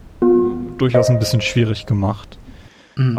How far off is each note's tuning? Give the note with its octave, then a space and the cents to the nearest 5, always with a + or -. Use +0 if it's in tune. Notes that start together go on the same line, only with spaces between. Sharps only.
B3 +0 F4 +25
C5 +0 D#5 +0